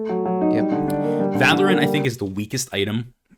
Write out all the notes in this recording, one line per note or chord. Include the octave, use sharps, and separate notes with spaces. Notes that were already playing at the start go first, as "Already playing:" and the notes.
Already playing: A3
F#3
F#3
D#4
G3
D3
D4
A#3
G3
D3
D3
A#3
G3